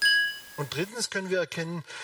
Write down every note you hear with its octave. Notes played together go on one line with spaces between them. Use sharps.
G#6 F#7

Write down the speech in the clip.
Und drittens können wir erkennen,